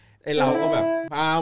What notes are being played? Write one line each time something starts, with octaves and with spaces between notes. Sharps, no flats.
C4
D3
E4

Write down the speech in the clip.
ไอเราก็แบบพา